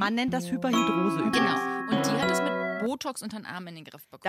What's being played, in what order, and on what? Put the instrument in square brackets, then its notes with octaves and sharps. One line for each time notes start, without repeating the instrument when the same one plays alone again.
[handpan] F3
[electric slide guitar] C#4 [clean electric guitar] E4 [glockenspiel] C#6 E6 D#7
[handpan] C4 [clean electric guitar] F#4 G4 [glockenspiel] C#6 G#6 A#6
[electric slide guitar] D3 E4 [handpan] C4 [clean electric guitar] C#4 F#4
[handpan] F#3 F#4 [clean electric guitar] B4 [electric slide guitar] E5 [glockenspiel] F6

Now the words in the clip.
Man nennt das Hyperhidrose übrigens. genau. Und die hat es mit Botox unter den Armen in den Griff bekommen.